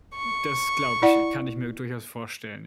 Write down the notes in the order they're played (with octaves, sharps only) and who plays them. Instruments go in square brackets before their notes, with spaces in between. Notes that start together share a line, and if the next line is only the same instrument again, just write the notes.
[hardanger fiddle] C#6
[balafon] E4 D5 F#5